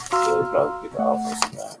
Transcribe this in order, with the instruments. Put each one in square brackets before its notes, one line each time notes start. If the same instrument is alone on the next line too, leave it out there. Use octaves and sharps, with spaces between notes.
[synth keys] F#4 F5 A#5 C6 E6 F6
A3 F#5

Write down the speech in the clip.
Yeah, they probably pick the offensive guy.